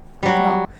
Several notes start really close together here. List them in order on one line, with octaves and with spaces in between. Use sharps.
G3 F#3 F#4